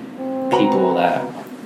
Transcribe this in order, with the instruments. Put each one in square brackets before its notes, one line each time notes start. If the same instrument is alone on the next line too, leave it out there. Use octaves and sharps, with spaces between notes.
[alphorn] C4
[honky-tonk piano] F#4 B4 A#5